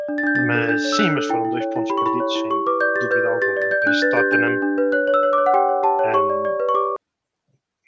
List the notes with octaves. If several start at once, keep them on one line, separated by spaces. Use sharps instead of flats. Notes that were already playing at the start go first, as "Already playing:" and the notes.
Already playing: D5
D4
A6
D4 G6
D4 A6
A4
D4 G6
C#5
E6
D4 F#6
A4
E4 G5
E4
C#5
E4
G4 B5
C#6
E4 B5
C#5
E4
G4 C#6
B4 D6
D5 G6
G4 A6
B4 G6
B4
G4 A6
D5
A6
D5 G6
G6
D4 F#6
B4 A6
G4 G6
D4 G6
G4
D4
B4
C#5 F#6
C#5
E6
C#5
D6
C#5
F#5
G4 G5
C#5
G4 A5
C#5
G4 C#6
D5
D5
B4
C#6
G4 D6